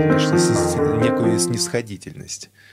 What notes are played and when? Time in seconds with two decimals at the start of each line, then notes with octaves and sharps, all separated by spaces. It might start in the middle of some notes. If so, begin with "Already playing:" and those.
Already playing: D3 D#3
0.10 C4
0.33 F3
0.56 F2
0.78 D3
1.02 C4
1.24 F3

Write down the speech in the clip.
знаешь, некую снисходительность.